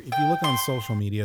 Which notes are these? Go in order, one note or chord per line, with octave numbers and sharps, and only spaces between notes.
G5
C6